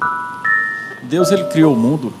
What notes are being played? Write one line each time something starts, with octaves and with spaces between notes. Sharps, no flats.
B5 D6 E6 F#6
E6 A6 A#6
D5 D#5 E6
G#4 D#5 B5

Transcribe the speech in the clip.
Deus ele criou o mundo.